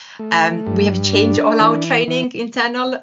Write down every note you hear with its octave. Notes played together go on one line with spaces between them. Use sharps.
A3
G2
D4
E3
E3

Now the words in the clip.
Um, we have changed all our training internal.